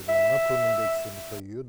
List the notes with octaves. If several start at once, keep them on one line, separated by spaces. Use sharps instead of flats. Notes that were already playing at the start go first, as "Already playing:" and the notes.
E5